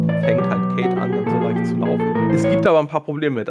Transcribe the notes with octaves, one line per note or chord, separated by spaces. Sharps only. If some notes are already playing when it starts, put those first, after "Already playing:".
Already playing: A2 E3
D5
C#5
B2 F#3 G4
F#4
G4
G#4
A#2 F3 A4
G#4
G4
G#4
A4
A2 E3 A#4
C5
C#5